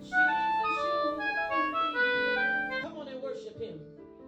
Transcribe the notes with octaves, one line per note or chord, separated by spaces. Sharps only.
F#5
A5
D#6
D5
G#5
G#5
C#5
E5
B4
G5
C5